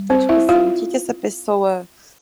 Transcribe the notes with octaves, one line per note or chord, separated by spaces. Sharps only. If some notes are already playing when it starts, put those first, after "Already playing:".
Already playing: G3
C4 C5
E4 E5
F4 F5